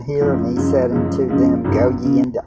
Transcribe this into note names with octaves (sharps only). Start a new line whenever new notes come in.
F#2 C#3 F3 G#3
F#2 C#3 F3 G#3
F#2 C#3 F3 G#3
F#2 C#3 F3 G#3
G#1 F#2 C#3
C#3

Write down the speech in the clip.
here, and he said unto them, Go ye into